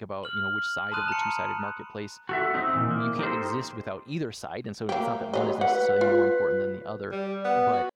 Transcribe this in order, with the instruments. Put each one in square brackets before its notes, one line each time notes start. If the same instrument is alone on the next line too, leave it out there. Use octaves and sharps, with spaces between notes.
[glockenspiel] F6 F#7
A5 B5 C6 D#6 F#6 D#7
A#5 C#7
[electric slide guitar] F#4 A4 E5
C4 D#4
A#2 E3
A#3
D#4 G4 A4 C5
[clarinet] A3 [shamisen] A#3 G4
[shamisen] G#3 B3 D#5
[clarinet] B4 [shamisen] F#5
[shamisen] F4
[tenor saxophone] G3
B3
F#4